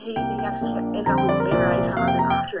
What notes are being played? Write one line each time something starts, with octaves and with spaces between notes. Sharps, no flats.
C2 C3 A#3 G5
G5
A#1 A#2 A#3 D4
F2 D3 G3 C4 A#5
G5
D5
A#4
C2 A#2 F3 C4 D5
F2 C3 A#3 F5
G5
A#5
G5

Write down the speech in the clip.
he, he actually ended up with a better ATAR than Archer